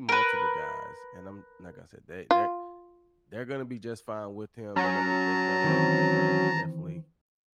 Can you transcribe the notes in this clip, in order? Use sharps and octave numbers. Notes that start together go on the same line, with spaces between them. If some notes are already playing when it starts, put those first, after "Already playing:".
A#4 B4
F4
F#3 C#4 A5 A#5
D#3 E3 C4